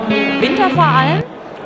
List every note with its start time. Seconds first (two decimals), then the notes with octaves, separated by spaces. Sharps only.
0.10 C#4
0.42 C4 C#4
0.75 D#2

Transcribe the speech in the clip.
Winter vor allem,